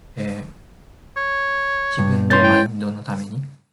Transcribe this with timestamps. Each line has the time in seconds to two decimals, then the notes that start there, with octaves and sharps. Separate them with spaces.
1.17 C#5
1.99 G2
2.30 E3 C#4 C6 G6 A6
2.43 G5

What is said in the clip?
えー自分のマインドのために